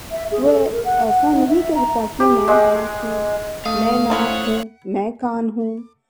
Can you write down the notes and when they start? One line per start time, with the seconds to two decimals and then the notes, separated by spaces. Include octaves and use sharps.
0.11 E5
0.32 G#4
0.45 A4
0.72 A#4
0.85 F#5
1.09 F#5
1.33 D#4
1.48 E5
1.75 A#5
2.20 G4
2.48 G#3
3.65 A3 F5 D#6
4.10 C#4 E4 C5 C#5 F#5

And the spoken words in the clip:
वह ऐसा नहीं कहता कि मैं हाथ हूँ, मैं नाक हूँ, मैं कान हूँ।